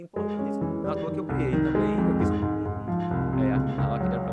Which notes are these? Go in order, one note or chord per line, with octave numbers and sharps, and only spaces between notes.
G#3
C#4
E3
G3
D#3
C2
D#3
G#3
F2
G#2
G#2
G#2
F3
C2
C3
C#2
C#2
F#3